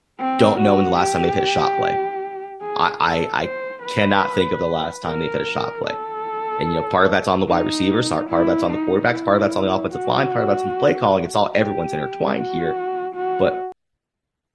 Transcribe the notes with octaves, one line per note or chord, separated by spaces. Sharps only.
C4
F#4
G4
G#4
A4
C5
B4
A#4
A4
D#4
E4
D#4
E4
F#4
G4
F#4
F#4